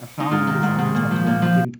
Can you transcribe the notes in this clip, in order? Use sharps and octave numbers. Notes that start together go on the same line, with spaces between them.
D#4
G#2 F4
D#3
G#2
G#2
A#2
F3
A#2
F3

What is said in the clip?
Erfahrungen gesammelt? Habt ihr, habt ihr mit